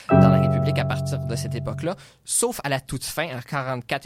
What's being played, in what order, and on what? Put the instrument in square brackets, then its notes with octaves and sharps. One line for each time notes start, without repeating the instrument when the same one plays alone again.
[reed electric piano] F#2 C#3 G4 E5 E6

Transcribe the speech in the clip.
dans la République à partir de cette époque-là, sauf à la toute fin, en 44